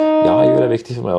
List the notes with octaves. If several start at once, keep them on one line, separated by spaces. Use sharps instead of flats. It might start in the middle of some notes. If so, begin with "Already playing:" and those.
Already playing: D#4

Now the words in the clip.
ja, jul er viktig for meg.